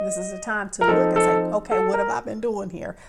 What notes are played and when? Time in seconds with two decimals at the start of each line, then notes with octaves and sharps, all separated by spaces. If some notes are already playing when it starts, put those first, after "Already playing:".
Already playing: D#5
0.81 A#4
0.88 F3 C4 D#4 A4
1.16 A4
1.71 A4
1.94 A#4